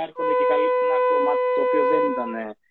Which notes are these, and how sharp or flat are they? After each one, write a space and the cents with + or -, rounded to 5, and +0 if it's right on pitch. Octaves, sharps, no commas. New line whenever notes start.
B4 +25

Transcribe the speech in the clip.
έρχονται και καλύπτουν ένα κομμάτι το οποίο δεν ήταν